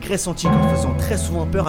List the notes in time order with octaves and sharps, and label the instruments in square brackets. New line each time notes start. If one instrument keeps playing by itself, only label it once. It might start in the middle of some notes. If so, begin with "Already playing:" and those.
[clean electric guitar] E2 E3 C#5 [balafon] D3 G#3 A3